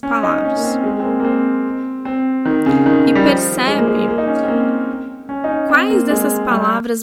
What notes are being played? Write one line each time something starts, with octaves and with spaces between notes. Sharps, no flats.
C#4
D#4
C#4
A#3
C4
G#3
C4
A#3
A#3
C4
C4
D#3
C#3
D#3
G3
F3
G#3
A#3
G#3
A#3
D#4
C#4
C4
A#3
C#4
D#4
C#4
C4
A#3
G#3
G3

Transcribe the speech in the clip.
palavras. E percebe Quais dessas palavras